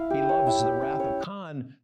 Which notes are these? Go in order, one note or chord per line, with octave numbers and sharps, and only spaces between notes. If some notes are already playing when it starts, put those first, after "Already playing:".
Already playing: E4 F5
G4
C#5
E4
G4
C#4
C#5